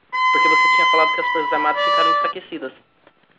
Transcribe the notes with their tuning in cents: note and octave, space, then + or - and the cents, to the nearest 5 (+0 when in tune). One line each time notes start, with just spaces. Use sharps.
C6 -40
B5 -5
D5 -15